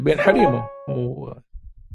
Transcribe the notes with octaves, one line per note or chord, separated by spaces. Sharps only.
D5
G#4
F4
G#5
C#5